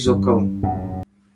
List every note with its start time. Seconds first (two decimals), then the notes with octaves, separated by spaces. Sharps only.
0.06 G2
0.63 F#2